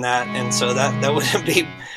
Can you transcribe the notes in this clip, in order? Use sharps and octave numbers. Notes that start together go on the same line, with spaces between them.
B2 D#3 G#3 C#4 F#4 C#6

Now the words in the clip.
that. And so that that wouldn't be